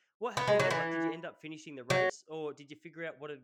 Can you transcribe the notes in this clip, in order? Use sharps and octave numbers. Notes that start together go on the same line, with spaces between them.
B3
G#3
F#3
E3
F#3